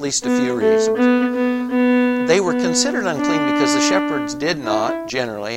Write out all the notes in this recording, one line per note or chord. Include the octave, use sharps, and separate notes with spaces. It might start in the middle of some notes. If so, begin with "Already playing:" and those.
B3
A3
B3
B3
B3
B3
D4
E4